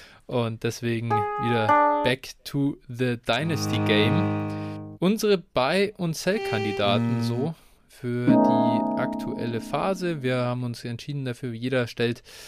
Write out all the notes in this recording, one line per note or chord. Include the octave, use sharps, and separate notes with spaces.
G#4
D4
G#2 D#3
G4
A#2
A3 B3 C#4 D#4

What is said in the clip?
Und deswegen wieder back to the Dynasty Game. Unsere Buy- und Sell-Kandidaten so für die aktuelle Phase. Wir haben uns entschieden dafür, jeder stellt